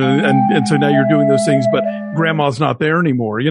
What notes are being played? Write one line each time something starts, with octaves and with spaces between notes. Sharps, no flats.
G#3 F5
G5
F#5
F#5
G5
E5
D5
C#5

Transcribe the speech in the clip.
And, and, and so now you're doing those things, but grandma's not there anymore, you